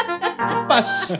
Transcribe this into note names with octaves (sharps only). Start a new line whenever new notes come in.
F4
F4
A#2 G3 A#3 A#4
A#4
D5
G5